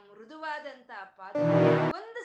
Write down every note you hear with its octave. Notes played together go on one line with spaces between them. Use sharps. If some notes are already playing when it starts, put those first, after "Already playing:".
B2 D#3 E3 D4